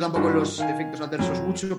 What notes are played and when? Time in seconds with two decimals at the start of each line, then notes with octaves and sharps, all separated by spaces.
0.16 G2 D#3 E3 D4 F4 F#4
0.58 D#3 F5 G#5
1.19 F2 F#3